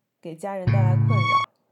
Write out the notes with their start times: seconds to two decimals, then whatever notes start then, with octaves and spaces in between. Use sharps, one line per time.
0.67 A2 C#3
1.07 C#6